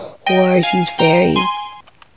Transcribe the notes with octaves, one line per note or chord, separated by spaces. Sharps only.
D#5 G5
F5 G#5
G5 A#5
G#5 C6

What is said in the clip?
or He's very,